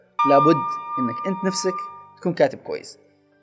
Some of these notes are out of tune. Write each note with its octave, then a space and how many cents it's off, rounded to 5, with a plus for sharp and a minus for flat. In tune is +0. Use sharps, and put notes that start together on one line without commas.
A#5 +10 D6 +35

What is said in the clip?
لابد إنك أنت نفسك تكون كاتب كويس.